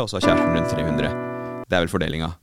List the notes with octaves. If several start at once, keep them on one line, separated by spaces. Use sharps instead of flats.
B2 D4 E4
B2
B2
B2
B2
B2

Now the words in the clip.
og så har kjæresten rundt 300. Det er vel fordelinga.